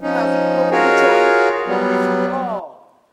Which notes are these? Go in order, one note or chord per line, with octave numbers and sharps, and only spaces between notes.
F3 C#4 D#4
F4 F#4 G#4 A#4 C#5
F#3 G3 B3